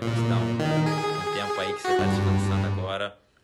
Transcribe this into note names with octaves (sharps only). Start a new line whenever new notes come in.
A#2
D#3
G#4
F#4
G2